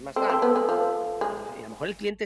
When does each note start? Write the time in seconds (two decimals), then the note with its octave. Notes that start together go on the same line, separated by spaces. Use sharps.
0.16 C4 A4
0.30 C4 A4
0.42 B3
0.51 G#3 A4
0.69 F3
1.21 G#3